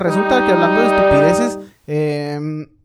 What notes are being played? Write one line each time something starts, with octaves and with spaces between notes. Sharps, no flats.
G3 D#4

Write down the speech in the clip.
Resulta que hablando de estupideces, eh,